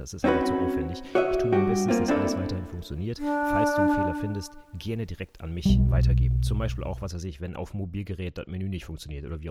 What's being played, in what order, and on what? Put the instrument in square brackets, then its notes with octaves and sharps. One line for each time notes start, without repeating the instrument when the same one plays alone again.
[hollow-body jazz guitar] C4 C#4 D#4 F#4 B4
F#4 C#5 D#5 E5
G2 F#4 G4
A#3 C4 F4
C4 D4 E4 A4
[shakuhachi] D4
[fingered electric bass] B1 G3